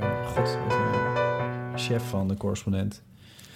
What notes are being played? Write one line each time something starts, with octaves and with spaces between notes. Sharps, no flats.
B2 B4 D5
B2 A4 C5
B2 B4
B4
B2
B4 D5
B2
B2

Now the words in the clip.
God, hoe heet hij nou? Chef van de correspondent.